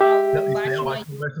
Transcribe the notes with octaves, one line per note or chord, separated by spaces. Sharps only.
G4 E5